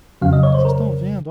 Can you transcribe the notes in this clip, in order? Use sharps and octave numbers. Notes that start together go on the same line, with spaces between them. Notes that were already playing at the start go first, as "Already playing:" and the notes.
F2 C#3 F#3 F5
D#5
C#5
C5
A#4